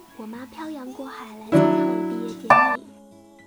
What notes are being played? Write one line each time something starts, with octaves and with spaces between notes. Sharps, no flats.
F#3 D4 E4
A5 D6